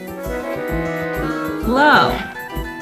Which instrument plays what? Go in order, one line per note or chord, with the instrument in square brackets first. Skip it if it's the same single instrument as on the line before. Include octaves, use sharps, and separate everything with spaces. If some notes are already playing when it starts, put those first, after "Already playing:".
Already playing: [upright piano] F#3
[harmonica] C#4
B3 D#4
C#4 E4
B3 D#4
[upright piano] E3
[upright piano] D#3 [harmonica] C#4
[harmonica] G#3
[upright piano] C#3 [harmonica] A#3
[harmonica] D#3 G#3 B3
[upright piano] B2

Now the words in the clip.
Hello.